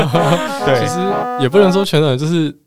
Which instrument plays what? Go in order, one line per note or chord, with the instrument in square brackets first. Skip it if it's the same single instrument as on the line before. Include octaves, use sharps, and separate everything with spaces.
[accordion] C#3 G#3 B3
C#4
D#4
C#4
C#3 G#3 B3
C#3 E3 G#3
C#3 F#3 C#4